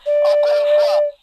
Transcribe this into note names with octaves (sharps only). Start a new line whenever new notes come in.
D5